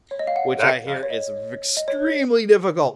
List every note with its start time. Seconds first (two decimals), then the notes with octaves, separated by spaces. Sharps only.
0.11 C#5
0.19 D#5
0.27 F5
0.36 F#5
1.03 C#5
1.10 D#5
1.77 D#5
1.88 C#5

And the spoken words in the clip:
which That I hear is extremely difficult.